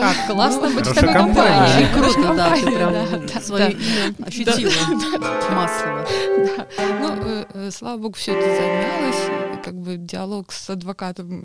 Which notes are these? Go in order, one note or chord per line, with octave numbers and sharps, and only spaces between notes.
E4 G5
G#4
F#4
F#5 G#5
C5
D#4 C#6
A3 C#4 F4 G#4 B4 C5 F6
G4 C#5 G5
G#3 G4
F3 G3 C4 D4 G4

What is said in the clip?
Как классно быть в такой компании. Круто, да, ты прям свое имя ощутила массово. Да, ну, э, э, слава богу, все это замялось, и как бы диалог с адвокатом,